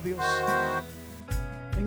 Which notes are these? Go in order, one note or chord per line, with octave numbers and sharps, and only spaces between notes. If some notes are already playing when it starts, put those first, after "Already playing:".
D#3 F#4 C5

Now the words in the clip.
Dios. En